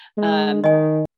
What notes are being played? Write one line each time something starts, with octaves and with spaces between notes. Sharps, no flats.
G#3
D#3 D#5 G#5